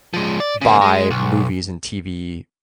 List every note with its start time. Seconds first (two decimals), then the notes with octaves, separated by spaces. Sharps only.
0.14 F3 G#3
0.40 D5
0.62 C#3 A#3
0.81 G#3
1.11 B1